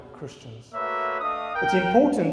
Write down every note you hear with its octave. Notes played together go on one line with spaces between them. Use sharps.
A3 A#3 F#4 B4 C#5 E5
A3 D4 D#5 F5 D#6
A#4 G5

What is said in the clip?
Christians. It's important